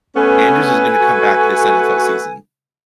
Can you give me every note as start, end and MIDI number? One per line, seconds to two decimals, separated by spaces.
0.16 0.87 57
0.16 0.87 59
0.16 0.87 61
0.16 2.32 69
0.16 2.32 71
0.16 2.32 80
1.01 2.21 57
1.01 2.21 66